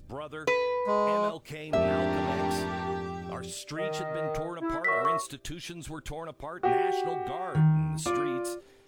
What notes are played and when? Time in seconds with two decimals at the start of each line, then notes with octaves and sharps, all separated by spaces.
0.47 B4
0.87 G#3
1.73 F2 G#2 A3 D4 G4 A#4 E5
3.76 D#3 D#5
4.60 E4
4.84 F#3 A#4 E5 C#6 B6
5.05 C#6
6.63 F#4 G4
7.55 D#3
8.06 F4 D5 D6